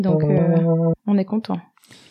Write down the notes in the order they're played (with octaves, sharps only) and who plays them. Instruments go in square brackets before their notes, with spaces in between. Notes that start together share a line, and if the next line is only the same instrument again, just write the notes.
[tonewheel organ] D#3
D3
E3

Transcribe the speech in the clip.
donc euh, on est content.